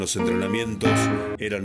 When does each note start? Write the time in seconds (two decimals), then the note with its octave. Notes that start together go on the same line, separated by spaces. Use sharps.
0.19 A#3
0.85 A1
1.10 G#2